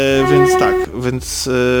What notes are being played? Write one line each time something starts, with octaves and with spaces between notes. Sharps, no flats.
F#4